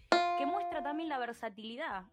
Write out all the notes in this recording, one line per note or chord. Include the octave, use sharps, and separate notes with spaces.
F4